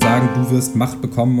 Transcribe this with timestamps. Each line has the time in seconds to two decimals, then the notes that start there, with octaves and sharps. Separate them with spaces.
0.01 A#3 C4 A4 C5 G5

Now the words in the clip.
sagen, du wirst Macht bekommen.